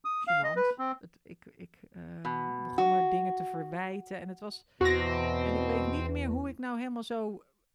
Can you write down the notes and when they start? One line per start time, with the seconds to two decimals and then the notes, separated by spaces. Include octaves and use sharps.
0.05 D#6
0.27 F5
0.44 D#5
0.56 B4
0.78 C4
2.25 B2
2.78 F#4
4.81 E2 B2 C4 F#4 A#6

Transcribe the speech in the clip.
gênant. Het, ik ik um, begon er dingen te verwijten. En het was. En ik weet niet meer hoe ik nou helemaal zo